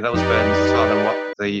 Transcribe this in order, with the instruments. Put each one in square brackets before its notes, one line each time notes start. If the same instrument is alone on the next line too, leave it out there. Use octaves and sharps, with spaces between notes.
[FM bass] F2 [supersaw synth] D#4 G4 D5 [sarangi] B4